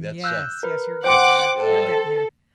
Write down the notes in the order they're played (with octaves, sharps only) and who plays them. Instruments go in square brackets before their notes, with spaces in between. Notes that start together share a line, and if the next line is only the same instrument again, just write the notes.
[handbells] E6 F#6 G6
A#4 B4
[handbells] C5 G5 C6 [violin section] F#5 D6
[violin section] A4